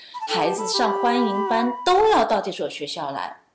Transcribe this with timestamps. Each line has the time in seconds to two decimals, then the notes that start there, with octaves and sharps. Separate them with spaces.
0.14 B5
0.21 A5
0.29 A4 G5
0.43 G4 A5
0.58 A4 B5
0.73 G4 B5
1.47 F#4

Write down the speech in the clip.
孩子上欢迎班，都要到这所学校来。